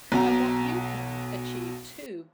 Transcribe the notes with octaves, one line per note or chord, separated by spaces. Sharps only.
B1 B2 A#5